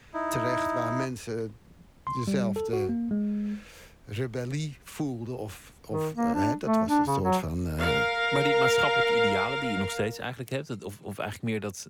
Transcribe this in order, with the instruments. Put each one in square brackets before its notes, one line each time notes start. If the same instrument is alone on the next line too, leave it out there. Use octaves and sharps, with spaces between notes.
[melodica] D#4 E4
[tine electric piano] C6
G3
A4
F#4
A#3
G#3
[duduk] D#3
A#3
D4
A3
D4
C#3
F#3
[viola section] A#4 F5